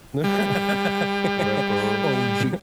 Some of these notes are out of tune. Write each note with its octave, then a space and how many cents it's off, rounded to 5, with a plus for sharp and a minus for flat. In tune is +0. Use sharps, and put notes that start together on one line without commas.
G3 +30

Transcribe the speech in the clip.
Рэпер. OG.